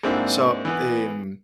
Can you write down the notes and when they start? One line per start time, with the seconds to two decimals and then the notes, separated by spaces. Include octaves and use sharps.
0.03 G#2 A#3 C4 D4 E4 F#4
0.65 E3 B3